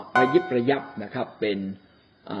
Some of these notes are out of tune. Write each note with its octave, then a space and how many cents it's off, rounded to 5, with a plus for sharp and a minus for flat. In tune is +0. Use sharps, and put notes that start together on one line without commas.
F#5 +0 C6 -15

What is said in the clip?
ระยิบระยับนะครับ เป็น